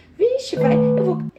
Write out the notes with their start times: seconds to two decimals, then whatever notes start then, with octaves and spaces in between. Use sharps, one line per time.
0.57 D#3 A3 B4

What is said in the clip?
vixe, vai, eu vou,